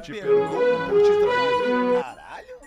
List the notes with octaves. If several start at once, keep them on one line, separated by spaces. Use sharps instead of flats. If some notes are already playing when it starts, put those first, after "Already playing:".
E3 C#4 G#4
B4
G#4
B4
F#3 B3 B4